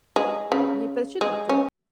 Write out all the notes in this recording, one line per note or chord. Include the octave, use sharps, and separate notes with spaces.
G#3
C#3
G#3
C#4